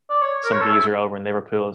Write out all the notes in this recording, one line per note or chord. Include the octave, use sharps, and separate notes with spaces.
D5
C#5
A#4
C#5
A4
E4